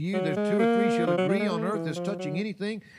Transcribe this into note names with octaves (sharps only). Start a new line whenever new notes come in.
F#3
G#3
A#3
F3
F#3
G3
G#3
A3
E3
F3
F#3